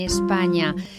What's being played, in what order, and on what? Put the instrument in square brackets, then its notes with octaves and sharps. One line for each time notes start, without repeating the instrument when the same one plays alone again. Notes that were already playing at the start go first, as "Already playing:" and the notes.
[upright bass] F#3 G3 [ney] F4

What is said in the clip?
España,